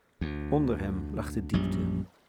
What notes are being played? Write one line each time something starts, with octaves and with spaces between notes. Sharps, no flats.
D2
A#1 F#2 G3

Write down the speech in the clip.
Onder hem lag de diepte.